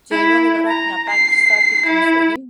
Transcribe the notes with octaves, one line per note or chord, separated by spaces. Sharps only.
E4
A#5
C7
E4